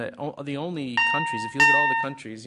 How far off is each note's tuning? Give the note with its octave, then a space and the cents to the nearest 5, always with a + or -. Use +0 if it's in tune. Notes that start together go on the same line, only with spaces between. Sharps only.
A#5 -15
A#5 -40